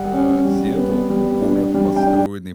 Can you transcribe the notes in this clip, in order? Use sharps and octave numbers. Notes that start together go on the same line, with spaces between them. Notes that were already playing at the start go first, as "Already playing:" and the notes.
Already playing: G3 F#5
C#4
G3
B3
G3
D4
G3
G5
D4